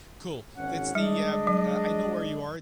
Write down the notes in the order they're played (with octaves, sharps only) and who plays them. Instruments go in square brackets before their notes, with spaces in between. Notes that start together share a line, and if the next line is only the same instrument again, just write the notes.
[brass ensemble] G#1 C#4 F#5
[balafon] G3 [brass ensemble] G#3 D4 D#5
[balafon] F#3